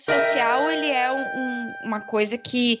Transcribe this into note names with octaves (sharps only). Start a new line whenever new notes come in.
A#4 D#5 E5 G5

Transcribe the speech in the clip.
social, ele é um- um- uma coisa que,